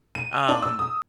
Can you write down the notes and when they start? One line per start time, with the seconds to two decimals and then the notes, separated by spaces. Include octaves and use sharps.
0.15 D#7
0.49 D4
0.62 E6
0.79 D#6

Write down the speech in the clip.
um